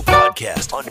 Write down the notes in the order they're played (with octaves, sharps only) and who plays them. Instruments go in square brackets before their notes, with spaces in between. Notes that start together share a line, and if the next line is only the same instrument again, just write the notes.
[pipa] F#4 A#4 D5